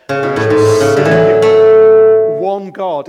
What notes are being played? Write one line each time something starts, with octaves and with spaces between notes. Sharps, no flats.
C#3
B2
A2
G#2
A2
C#3
D3
E3
F#3
A3